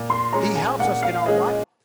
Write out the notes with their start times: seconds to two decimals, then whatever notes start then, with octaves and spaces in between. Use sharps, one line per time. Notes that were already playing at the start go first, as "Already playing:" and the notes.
Already playing: A#2
0.10 C6
0.32 G#3 C#4 G#4 A#5
0.56 G#5
0.79 A#2 F#5
1.03 F5
1.26 G#3 C#4 G#4 D#5